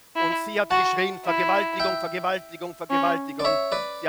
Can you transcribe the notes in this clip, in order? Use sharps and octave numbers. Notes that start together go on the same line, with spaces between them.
E4
F#4 F#5 A5
E4
E5 G5
C#4
D5
C#5 E5
B4 D5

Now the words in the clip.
und sie hat geschrien, Vergewaltigung, Vergewaltigung, Vergewaltigung. Sie